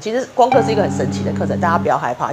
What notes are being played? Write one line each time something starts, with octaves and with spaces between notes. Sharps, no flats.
G2 C#3 G5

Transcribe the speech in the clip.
其实光课是一个很神奇的课程，大家不要害怕。